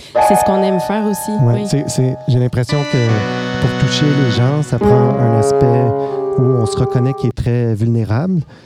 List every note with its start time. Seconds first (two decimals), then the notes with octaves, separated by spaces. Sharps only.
0.15 D5 D#5 F#5 G#5 A5
2.69 D4 B5
3.09 B2 F#3
4.81 C#3 G#3
6.08 G4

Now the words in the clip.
c'est ce qu'on aime faire aussi. Ouais, oui. c'est- J'ai l'impression que pour toucher les gens, ça prend un aspect où on se reconnaît qui est très vulnérable,